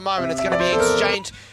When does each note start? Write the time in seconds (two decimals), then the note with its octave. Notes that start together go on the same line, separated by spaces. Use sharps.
0.18 C3 E5
0.39 E5
0.45 F3
0.52 D5
0.60 C5
0.72 E2 A4
0.80 A#4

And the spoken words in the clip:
moment. It's going to be exchanged